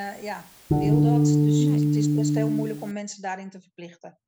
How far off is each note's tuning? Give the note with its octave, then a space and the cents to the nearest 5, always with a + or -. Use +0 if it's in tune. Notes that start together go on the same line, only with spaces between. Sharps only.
D3 +15